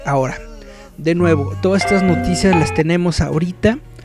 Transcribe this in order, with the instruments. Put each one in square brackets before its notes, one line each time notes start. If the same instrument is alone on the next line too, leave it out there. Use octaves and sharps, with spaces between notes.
[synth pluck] G2 C#6
[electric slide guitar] G4 C5 F5
[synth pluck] F#2 B3
[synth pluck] F#2 [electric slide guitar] A4 G#5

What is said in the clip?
Ahora, de nuevo, todas estas noticias las tenemos ahorita